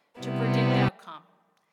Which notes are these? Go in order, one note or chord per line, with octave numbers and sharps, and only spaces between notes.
C3 G3 B3 E4